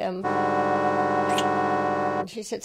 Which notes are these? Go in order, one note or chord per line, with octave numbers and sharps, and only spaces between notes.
G#2 D3 G3 F#4